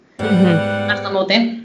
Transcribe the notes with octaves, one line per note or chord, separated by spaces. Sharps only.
G#2 G3 B3 F#5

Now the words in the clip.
-hmm. næst á móti.